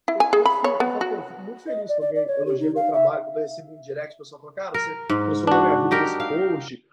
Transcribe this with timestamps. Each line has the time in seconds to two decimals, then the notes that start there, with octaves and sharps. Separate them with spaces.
0.08 E4
0.20 G#5
0.33 G#4
0.46 B5
0.64 C#5
0.80 B3
1.01 F#4
1.67 D#5
1.88 D5
2.00 D5
2.15 D5
2.27 C#5
2.46 G4
2.59 D#4
2.75 F5
2.93 E5
4.74 A#4
5.09 G#2
5.47 D4 F#4
5.91 D#4 G4 A#4
6.20 F5